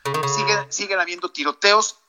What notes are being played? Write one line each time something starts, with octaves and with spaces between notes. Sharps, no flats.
C#3
D#3
C#3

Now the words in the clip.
Sigue, siguen habiendo tiroteos.